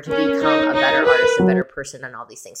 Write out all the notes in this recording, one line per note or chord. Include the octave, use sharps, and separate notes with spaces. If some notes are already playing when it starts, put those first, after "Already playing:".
C#4 A#4
A#4
D#4 C#5
C#5
D#4 C#5
A#4
A#4 B4
A#4
F#3